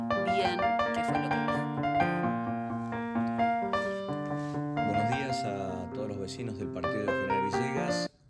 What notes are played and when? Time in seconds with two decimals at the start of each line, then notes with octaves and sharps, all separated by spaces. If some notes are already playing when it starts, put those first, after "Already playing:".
Already playing: A#2 A#3
0.10 D5
0.16 G3
0.27 F5
0.39 A#3
0.45 G5
0.59 D5
0.62 A#3 F5
0.79 D5
0.86 A#3
0.96 F5
1.08 D3
1.15 G5
1.31 A#3 G5
1.48 D5
1.54 D3
1.77 D3
1.83 F5
1.95 F5
2.00 F3 G5
2.23 A#2
2.47 A#2
2.70 A#2
2.92 A#3
3.15 A#2
3.38 A#3 F5
3.62 G3
3.73 D5
3.85 G3
4.08 D3
4.30 D3
4.54 D3
4.76 A#3 F5
4.94 F5
5.00 A#3
5.12 G5
5.22 C3
5.29 F5
5.46 C3
5.69 A#3
5.92 C3
6.15 C3
6.38 C3
6.61 C3
6.84 C3 D5
7.07 C3 C5
7.30 C3 A#4
7.53 A#3 G4
7.77 F3
7.88 D4